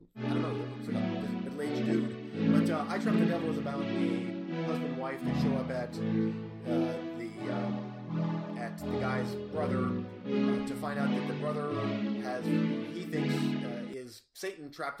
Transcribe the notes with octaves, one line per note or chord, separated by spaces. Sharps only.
B2 A3 D4 G#4
A2 F#3 B3 E4
B2 A3 D4 F#4
G#2 E3 A3 C#4
F#2 C#3 E3 A3 C#4
A2 F#3 C#4 E4
E3 B3 E4
E2 C#3 E3 G#3 B3
A2 E3 A3
E3 B3 E4
B2 G#3 D4 F#4
E3 G#3 D4
E2 B2 G#3 D4 G#4
G#2 F#3 B3
B2 G#3 C#4 G#4
D3 G#3 B3 D4 F#4
A2 G#3 C#4 E4
E3 A3 D4
D3 G#3 B3 E4 G#4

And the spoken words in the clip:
I don't know, he looks like a just a middle aged dude. But uh, I Trap the Devil is about a husband and wife that show up at uh, the uh, at the guy's brother uh, to find out that the brother has who he thinks uh, is Satan trapped